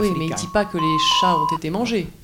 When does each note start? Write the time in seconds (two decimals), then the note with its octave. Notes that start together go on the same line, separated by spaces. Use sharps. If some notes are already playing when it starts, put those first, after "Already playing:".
Already playing: C#6
0.79 C6
1.11 B5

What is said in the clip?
Oui, africain. mais il ne dit pas que les chats ont été mangés.